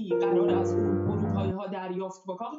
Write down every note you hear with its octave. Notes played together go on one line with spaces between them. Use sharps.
F3 A#4
F3
G2
F3
G2
A1
G2